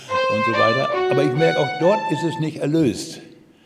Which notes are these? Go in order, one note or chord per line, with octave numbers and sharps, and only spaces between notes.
C5
D5
F#4
F#5
A5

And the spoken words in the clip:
und so weiter. Aber ich merke, auch dort ist es nicht erlöst.